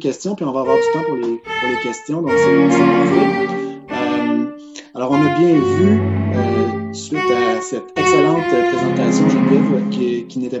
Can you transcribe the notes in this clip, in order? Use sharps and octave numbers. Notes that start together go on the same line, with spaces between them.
A#4
A4
D3 F#3 A#3 C#4 A#4
F4
G4
D4
F4
G2 E3 A3 C#4 F#4
G4
F#4
F#4
F4
C#3 F3 G#3 C4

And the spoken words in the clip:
questions, puis on va avoir du temps pour les, pour les questions, donc c'est parfait. Alors, on a bien vu, suite à cette excellente présentation, Geneviève, qui, n'était